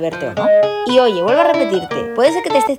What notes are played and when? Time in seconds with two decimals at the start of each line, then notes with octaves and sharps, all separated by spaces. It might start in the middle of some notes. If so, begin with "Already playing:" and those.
0.13 F3
0.37 G#3
0.63 G#4
0.89 B4
1.28 D4
1.54 E4
1.73 F#5
1.91 A#3
2.27 A#4
2.50 A4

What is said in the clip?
verte o no? Y oye, vuelvo a repetirte, puede ser que te estés